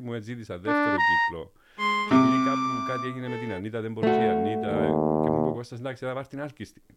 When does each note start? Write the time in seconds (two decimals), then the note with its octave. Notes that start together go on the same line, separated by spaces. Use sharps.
0.67 D4
0.98 A#5
1.78 G#3 C6
2.11 C3 D6
3.26 A4
4.03 A3 F#4
4.69 D#2